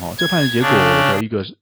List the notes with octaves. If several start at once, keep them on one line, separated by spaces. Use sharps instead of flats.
G#6
C#3 D4